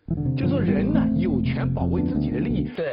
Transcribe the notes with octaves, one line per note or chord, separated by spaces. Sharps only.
E1 E3
D3
C3
G2 D3 F3
A1
G3 B3
A1
E1 A3 C4
E1
E1
C3
F1
F2
D2 B3 D4
D2
D2
B1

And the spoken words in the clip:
就说人呢有权保卫自己的利益。对。